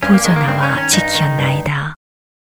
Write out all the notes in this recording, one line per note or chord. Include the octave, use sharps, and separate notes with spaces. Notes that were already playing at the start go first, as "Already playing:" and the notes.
G2 C#4
A#3
D#3 G#3
A#3
G2 C4
C#4
D#3
C#4
G2 D#4
D#3
G2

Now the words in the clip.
보존하와 지키었나이다.